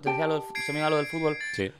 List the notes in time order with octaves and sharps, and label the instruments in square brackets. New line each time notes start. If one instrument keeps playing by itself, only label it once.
[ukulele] G4 G5 A5
[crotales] G#6 C7 D7
A6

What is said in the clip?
Te decía lo se me iba lo del fútbol Sí.